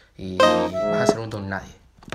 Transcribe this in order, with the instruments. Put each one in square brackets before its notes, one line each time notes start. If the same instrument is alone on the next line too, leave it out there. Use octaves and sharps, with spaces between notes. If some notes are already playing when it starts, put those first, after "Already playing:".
[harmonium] F3 A#3 D#4 [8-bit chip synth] C5 D#5
[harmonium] G#2 E5